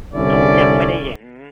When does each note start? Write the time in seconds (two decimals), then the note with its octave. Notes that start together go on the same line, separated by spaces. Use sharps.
0.14 C2 D3 C#4 E4 D5